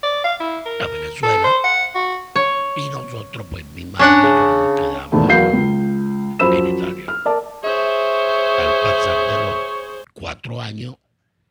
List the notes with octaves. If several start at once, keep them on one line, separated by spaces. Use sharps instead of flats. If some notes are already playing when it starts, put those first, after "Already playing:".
D5
F5
E4
A#4
A4
C5
F#5
F#4
C#5
C#4 D4 F#5
C#3
E2 A#2 D#3 F3 A3
E2 F#3 A#4 F5 G6 C7
C#2
F#2 F3 C5 B5 E6 E7
F6
A#4 D5 A5
G#4 C5 C#5 E5